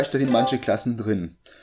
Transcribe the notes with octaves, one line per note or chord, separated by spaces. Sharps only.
D4 G4 C5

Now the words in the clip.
ist da in manche Klassen drin.